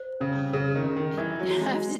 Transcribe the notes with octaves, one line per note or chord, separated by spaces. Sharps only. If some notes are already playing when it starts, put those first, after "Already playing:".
Already playing: C5
C#3 C#4
C#3 G#4
D#3
C#4
D#3
E3 E5
F#3
F#4
G#3